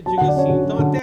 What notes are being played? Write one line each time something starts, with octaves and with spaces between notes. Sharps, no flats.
F#3 A5
F#5
D3
D5
C#4 C#5
D3 F#4
F#3
D3